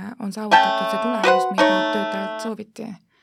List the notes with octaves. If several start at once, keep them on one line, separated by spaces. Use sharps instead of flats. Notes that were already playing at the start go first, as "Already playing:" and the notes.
A3 C#4 G5 A5
F#4 B4 C5 F#5
A3 D#4 C#5